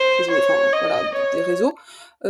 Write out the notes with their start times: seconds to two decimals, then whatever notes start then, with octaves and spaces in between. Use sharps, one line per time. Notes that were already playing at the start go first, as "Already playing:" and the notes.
Already playing: C5
0.31 C#5
0.73 D#5
1.15 C#5